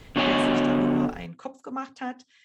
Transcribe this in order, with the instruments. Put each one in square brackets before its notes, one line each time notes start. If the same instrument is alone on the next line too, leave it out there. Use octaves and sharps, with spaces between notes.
[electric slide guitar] D3 B3 F#4 C#5 D#5 G#5